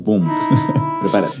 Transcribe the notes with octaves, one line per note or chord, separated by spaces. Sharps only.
D#4 E4
E4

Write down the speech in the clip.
pum. Prepárate.